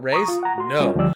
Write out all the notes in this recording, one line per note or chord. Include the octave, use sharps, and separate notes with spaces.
A#5 C#6 D#6
F4
F#5 A#5
F#4 C6
G3 C#4 F4 D#5
D2 F3 G3 G4 D5 E6